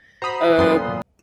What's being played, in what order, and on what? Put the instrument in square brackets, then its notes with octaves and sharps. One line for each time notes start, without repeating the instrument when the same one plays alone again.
[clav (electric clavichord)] F#4 [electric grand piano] C5 D#6 [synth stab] A#5 B5
[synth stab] F#2 C6 [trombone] A#2 [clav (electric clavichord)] B3 A4 G5